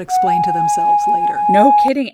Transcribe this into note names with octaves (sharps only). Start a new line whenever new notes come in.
F#5
G#5
G#5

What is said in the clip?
explain to themselves later. No kidding.